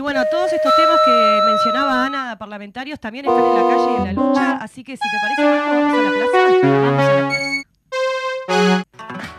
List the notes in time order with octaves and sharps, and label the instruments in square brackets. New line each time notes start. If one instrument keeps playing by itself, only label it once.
[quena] D#5
[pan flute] E6
[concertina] B3 [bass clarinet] F4 [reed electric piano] A#4 F#5
[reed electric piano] F2 G3
[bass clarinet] C4 [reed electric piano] D4 C#5
[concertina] C#4 C#5 [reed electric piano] G#5
[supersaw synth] G#5
D4
B4
F#4
C#3
C#4
C#7
C5
F#3 G#4 G#5 F#6